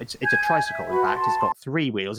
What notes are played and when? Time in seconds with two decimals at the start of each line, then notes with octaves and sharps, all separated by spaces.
0.25 G#5 G6 G#6
0.63 E5
0.89 F#4 B4 B5
1.05 A5 C6